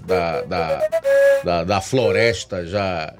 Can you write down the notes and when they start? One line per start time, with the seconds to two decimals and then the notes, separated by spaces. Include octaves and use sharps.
0.09 A#4
0.33 B4
0.57 B4
0.68 C#5
0.80 D#5
0.92 E5
1.04 C#5
2.00 A#4